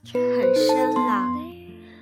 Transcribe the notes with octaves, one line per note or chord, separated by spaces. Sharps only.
B3 B4
C5
D#4 A4
A5
B3 C6